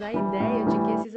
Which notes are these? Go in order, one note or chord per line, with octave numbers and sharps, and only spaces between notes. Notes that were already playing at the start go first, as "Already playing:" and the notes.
E3 G3
A2
E3 G3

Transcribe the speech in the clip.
a ideia de que esses